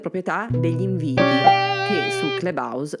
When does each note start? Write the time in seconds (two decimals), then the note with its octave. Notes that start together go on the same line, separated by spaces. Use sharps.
0.50 B2 B4
1.18 C#4 D4 G4 C#5 D5
1.44 F5 G5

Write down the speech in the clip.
proprietà degli inviti, che su Clubhouse